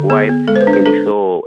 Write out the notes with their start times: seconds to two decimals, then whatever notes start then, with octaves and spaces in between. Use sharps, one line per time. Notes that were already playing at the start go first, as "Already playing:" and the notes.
Already playing: D3
0.10 B3 G#4
0.29 B3
0.48 G#3 A4
0.56 C5
0.61 B4
0.67 D4
0.73 B4
0.86 D4 A4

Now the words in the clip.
Wire él hizo